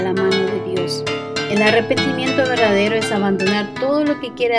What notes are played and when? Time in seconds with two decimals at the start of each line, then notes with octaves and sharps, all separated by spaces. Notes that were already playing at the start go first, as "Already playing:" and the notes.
Already playing: A2 D3 G5
0.17 A3
0.31 F#5 G#5
0.47 A2
0.76 D3
1.06 D3 D#5 F5
1.36 D3 F5 G5
1.56 A5
1.66 A2 F#5 G#5
1.97 E3 F#5 G#5
2.26 A2 E5 F#5
2.45 G5
2.56 A#3 E5 F#5
2.86 D3
3.01 F5 G5
3.16 D3
3.40 A5
3.46 G#3 F#5 G#5
3.76 B3
4.06 B3